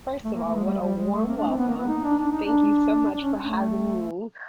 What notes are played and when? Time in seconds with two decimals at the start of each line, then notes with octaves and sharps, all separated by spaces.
0.24 A3
0.34 A#3
0.45 A3
0.55 G#3
0.65 G3
0.80 G3
0.97 G#3
1.12 A3
1.28 A#3
1.37 D4
1.48 C4
1.57 B3
1.68 A#3
1.78 B3
1.88 D#4
2.04 D4
2.19 D4
2.32 D#4
2.45 D4
3.11 D4
3.22 C#4
3.42 A3